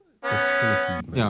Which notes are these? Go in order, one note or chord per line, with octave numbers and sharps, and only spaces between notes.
B3 C#4